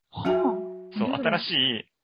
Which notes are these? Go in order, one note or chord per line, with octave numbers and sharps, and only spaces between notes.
F#3 F#4 E5 G5 G#5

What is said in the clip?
はあ。そう、新い。しい